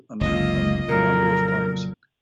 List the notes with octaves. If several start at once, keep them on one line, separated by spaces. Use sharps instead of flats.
F#1 C#2 D3 A#3 F4 D#5
F2 A#2 C#3 F#3 A#4